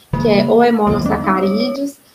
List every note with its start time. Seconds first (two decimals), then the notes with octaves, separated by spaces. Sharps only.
0.13 C#3 E3 G#3 A#3
0.87 E2 D#3 F#3 A#3 B3
1.06 C#4
1.24 D#4
1.43 C#5
1.60 C#5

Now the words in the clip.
Que é ou é monossacarídeos,